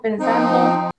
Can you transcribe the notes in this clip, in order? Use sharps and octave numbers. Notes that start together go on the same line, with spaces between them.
F3 C4 D#4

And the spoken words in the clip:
pensando,